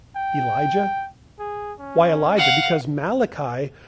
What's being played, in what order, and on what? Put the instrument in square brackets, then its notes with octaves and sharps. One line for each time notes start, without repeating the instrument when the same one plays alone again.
[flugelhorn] G5
G#4
C#4
[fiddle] F5 F#5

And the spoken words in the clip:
Elijah? Why Elijah? Because Malachi